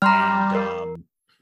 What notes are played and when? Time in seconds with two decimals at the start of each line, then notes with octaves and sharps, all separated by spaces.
0.02 G3 A#5 C6 F6
0.55 A#4